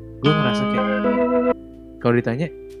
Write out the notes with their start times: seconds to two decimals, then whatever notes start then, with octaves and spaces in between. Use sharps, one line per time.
0.26 G#3
0.78 C5 G5
1.04 B3 B4 E5